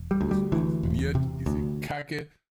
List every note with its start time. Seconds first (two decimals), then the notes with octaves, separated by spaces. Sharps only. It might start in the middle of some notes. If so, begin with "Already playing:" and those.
Already playing: E1
0.11 G3
0.21 D2
0.31 G3
0.52 D2 E3
0.83 E1
1.15 C3
1.46 D2